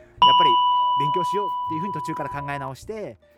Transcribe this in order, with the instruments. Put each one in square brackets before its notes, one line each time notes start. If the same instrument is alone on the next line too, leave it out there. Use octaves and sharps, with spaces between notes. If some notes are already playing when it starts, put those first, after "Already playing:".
[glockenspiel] B5 F#7